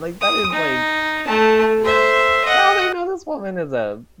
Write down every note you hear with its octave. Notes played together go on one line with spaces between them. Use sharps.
D#6
D#4
A3 A5
C5 E5
D#5 F#5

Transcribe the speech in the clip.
Like, that is like. For all they know, this woman is a